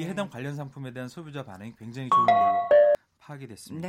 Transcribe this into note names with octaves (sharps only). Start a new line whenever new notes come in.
C#6
F5
D5